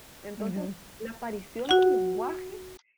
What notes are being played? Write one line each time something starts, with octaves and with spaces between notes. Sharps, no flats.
F#4 F#5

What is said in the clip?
Entonces, la aparición del lenguaje